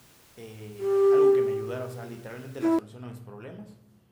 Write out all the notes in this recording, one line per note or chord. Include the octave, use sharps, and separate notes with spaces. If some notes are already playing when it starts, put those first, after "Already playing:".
G4
E4